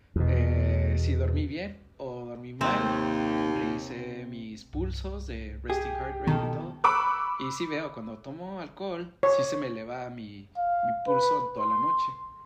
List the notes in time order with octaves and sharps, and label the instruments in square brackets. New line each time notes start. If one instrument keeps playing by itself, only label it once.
[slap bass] E2 B2
[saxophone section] D#2 [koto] C3 C4
[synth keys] C2 G2
[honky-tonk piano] G4 [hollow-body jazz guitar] G#4
[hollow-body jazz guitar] B2 A4 [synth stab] D#3
[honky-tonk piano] B5 C#6 D6 E6 F#6
[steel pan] C#5
[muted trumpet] F5
B4
C6